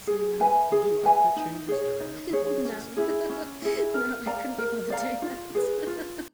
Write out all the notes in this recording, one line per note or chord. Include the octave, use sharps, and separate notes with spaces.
G#4
B4 E5 G#5
G#4
B4 E5 G#5
D#4
G#4 C#5
D#4
G#4 C#5
C#4
E4 G#4
C#4
E4 G#4
A#4
D5 F5 A#5
A#4
D5 F5 A#5
F4
G#4 B4
F4